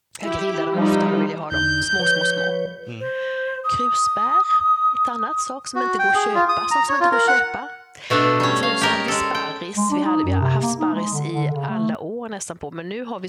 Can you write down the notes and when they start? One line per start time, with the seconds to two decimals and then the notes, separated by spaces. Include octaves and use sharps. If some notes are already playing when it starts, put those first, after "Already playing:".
0.23 E4 G4
0.74 F3 G3 D#4 E4
1.52 E2 D3 D#4 G6
1.99 F3 B4 C#5
3.00 C5
3.64 D#6
5.75 F#4
5.99 G5
6.15 G#4
6.35 F4
6.49 D#6
6.71 A#5
6.89 C#5
7.00 F4
7.12 A#4
7.28 F#5
8.10 B2 A3 D4 A4
8.40 G3 C#4
8.63 F5
8.81 G4 A#4 D#5
9.08 G#3 A4
9.35 G5
9.77 G#3
9.91 D4
10.05 D#4
10.25 F#2
10.41 C3
10.62 A#3
10.79 D#4
10.93 G#3
11.13 D3
11.31 D3
11.53 C#3
11.69 A3